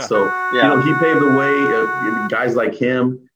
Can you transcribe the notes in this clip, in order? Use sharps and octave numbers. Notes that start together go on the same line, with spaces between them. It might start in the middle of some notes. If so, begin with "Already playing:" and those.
F#4 F#5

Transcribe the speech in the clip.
So Yeah. you know, he paved the way. Uh, guys like him,